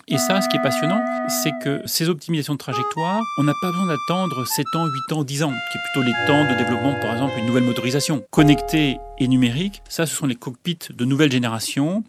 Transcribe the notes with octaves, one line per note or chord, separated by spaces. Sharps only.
B3 E5
G#4
A#5
D6
A5
E6
F5
G2 A#2 G#5
C5
D#1 G#4 F5